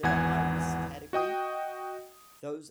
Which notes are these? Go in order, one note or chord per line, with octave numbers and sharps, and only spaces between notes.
G#1 E2 E3 F#5 G#5 G#6
F#4 D#5 G5 D#6